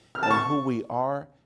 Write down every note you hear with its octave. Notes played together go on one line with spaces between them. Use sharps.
F6
A5
C#6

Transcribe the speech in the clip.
in who we are